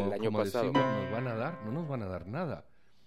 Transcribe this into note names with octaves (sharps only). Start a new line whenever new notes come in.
C3 C4 B5